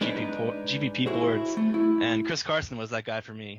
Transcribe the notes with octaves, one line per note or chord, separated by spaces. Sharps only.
G#3 D4 D#4 B4
E4 F#4 G#4 C5
A3
E4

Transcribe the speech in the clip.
GP GPP boards and Chris Carson was that guy for me.